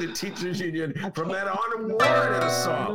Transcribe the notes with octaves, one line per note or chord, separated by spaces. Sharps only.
B2 C4 D5 E5
F#4